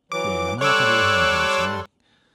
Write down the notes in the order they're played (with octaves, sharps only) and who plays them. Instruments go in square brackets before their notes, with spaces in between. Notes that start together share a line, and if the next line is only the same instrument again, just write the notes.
[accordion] E3 F#3 [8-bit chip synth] D6
[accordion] G3 A4 C6 [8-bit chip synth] C#5 D6 E6 [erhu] F#6